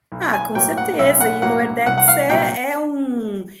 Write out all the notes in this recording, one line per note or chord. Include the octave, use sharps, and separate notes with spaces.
B1
G#5
A2 F#3 A#3 G5
F#5
B1 E5
F#5
A2 F#3 A#3 F#5
C2 F#5
F#5
F5
A#2 F#3 G5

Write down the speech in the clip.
Ah, com certeza. E Lower Decks é, é um.